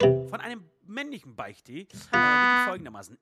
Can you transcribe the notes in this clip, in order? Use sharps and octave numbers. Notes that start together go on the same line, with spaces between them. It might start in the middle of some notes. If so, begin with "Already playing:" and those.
C3 B4
B3 F4